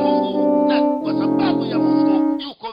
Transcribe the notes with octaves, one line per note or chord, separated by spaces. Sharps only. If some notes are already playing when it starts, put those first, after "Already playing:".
Already playing: B2 G3 C4 D4
C4 D4
C3 F3 A3 C#4 D#4
C#4 D#4